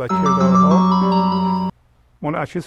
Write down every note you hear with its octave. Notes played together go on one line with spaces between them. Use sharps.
F#2 E6
D6
F#2 E6
D6
F#2 C#6
B5
G3
A#5
F#2 B5